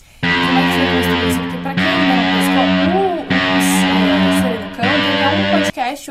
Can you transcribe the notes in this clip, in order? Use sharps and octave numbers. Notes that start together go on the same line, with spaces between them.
F2
F#2
F#2
G2